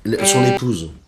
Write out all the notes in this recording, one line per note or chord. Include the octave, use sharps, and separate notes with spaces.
G3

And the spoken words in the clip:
son épouse,